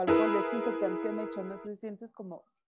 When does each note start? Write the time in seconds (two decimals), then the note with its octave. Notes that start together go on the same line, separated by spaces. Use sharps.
0.07 E4 G#4 A#4 B4